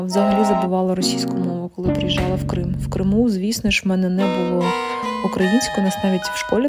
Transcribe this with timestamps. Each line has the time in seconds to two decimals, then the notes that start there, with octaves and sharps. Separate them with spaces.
0.13 G#3 C4 E5 A#5
1.00 C3 F#3 A#3
1.86 F#1 C#2 D4
4.19 B3 D#4 B4 E6
4.61 B3 A#4 B5 C6
5.03 A3 B4
5.40 D#5 G#5 A6 A#6
5.86 D#5
6.22 B5 F#6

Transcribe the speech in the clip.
взагалі забувала російську мову, коли приїжджала в Крим. В Криму, звісно ж, в мене не було української, у нас навіть в школі